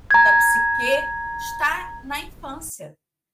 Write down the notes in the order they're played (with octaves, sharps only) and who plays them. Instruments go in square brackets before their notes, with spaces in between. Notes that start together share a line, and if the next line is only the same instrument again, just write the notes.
[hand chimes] A#5 G#6